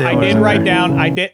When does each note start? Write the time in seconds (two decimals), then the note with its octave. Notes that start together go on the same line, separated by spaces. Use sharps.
0.12 C#4
0.31 A3
0.51 E3
0.70 E3
0.89 C#3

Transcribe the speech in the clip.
I did write there. down. I did.